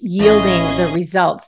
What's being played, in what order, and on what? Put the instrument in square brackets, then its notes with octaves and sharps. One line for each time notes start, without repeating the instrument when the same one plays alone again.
[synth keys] A1 [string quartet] C#4 G#4 [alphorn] E4 [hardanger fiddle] D#5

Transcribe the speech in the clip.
yielding the results